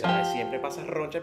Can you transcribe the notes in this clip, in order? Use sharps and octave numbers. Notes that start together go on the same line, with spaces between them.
F3 G4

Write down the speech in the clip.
sea, siempre pasas roncha al